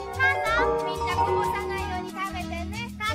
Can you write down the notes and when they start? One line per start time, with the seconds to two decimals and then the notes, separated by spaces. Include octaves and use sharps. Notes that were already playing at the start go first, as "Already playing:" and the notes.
Already playing: D#4 G4 C5 G5
0.23 F#5 A5
0.34 D5 F#5
0.46 D#5
0.57 D4 G4 A#4 A#5 D6
1.01 A#5 D6
1.09 A5 C6
1.17 G5 A#5
1.26 D#4 F#4 C5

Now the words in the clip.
母さんみんなこぼさないように食べてね